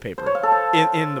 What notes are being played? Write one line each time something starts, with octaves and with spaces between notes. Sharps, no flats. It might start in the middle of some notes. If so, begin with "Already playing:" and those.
C5
C#5
F5
A4
C5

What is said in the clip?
paper in in the